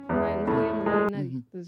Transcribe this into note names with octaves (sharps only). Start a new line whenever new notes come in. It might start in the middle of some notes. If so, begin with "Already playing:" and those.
Already playing: C#4
E2
A2 A3
G#3